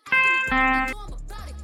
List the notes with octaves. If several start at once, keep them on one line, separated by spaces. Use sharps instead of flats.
C5
C4